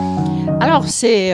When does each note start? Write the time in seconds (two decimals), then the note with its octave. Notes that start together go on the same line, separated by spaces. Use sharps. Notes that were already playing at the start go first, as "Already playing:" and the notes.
Already playing: F#2 G#5
0.17 D#3 F#5
0.47 D#3 D#5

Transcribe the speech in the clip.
Alors c'est...